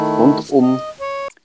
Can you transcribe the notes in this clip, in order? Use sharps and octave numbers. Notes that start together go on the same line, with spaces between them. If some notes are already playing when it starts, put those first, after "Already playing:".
Already playing: D#3 A3 E4
D#5
C#5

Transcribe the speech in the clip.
rund um